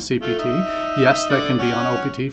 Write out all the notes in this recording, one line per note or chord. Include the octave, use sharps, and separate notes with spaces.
A3 F4
D#4 E5
D3 D5
C#4 C#5 F#5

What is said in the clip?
CPT. Yes, they can be on OPT